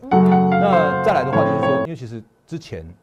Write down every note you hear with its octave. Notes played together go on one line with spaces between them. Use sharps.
F#2 C#3 F#3 A3 F#5
F#5
F5
C5
A2 F3 C4 C#5
C#5